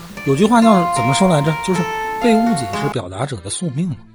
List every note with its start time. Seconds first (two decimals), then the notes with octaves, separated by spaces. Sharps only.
0.17 D5
0.62 F4
0.96 A#4
1.46 A#4
1.75 A4
2.21 F5
2.46 F#4
2.73 G#3